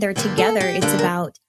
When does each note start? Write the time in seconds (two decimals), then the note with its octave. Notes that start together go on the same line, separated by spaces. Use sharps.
0.16 G2 D3 G3 A#3 D4 G4
0.38 A4
0.60 G4
0.81 G2 D3 G3 A#3 D4 G4
0.99 A#4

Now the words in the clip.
they're together it's about